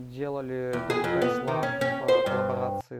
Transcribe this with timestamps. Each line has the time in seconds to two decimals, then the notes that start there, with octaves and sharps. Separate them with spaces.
0.73 E2
0.90 G#4
1.04 F2
1.22 B3
1.48 D#3
1.63 C#4
1.81 C#4
2.08 C5
2.26 G2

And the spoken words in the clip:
делали там УТС Lab в коллаборации